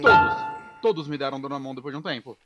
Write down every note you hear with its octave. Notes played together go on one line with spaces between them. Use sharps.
A5 F6